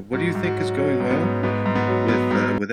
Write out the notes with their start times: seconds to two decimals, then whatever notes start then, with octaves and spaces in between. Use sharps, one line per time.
0.13 G#2 F#4
0.35 G#2
0.45 F#4
0.56 F#3
0.78 F#3 C#4
1.00 G#2
1.11 B3
1.22 G#2
1.43 G#2 B3
1.66 G#2
1.75 B3
1.87 F#3
2.08 F#3 B3
2.31 G#2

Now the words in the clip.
what do you think is going well with uh, with